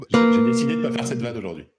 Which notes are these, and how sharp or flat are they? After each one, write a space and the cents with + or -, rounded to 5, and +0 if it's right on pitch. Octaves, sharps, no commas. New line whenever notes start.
A#3 -10 B4 +0